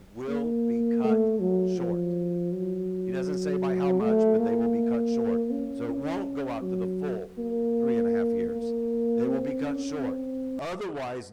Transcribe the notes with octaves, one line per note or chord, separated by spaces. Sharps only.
A#3
A3
F#3
F3
F#3
A3
A#3
C#4
C#4
F#3
A#3
A#3
C4
C#4
C4